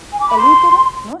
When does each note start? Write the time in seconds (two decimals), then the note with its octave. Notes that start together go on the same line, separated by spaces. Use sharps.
0.12 G#5
0.20 D6
0.29 B5
0.37 C6